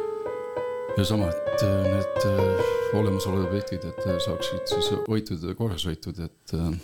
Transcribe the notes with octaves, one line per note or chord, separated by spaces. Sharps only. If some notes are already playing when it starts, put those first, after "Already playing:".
Already playing: G#4 A4
B4
B4
C5
D5
C#5
D5
C#5
C5
A#4
B4
C5
C5
C#5
C5
G#4
G#4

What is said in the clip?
ja sama, et need olemasolevad objektid, et saaksid siis hoitud ja korras hoitud, et,